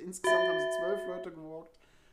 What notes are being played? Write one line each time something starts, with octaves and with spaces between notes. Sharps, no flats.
F#4 E5